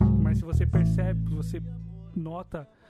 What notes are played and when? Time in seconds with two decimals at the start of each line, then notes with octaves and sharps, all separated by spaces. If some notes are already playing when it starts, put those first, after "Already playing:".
0.01 C2 G#2 F#3 G#3
0.53 D#1
0.73 A1 E3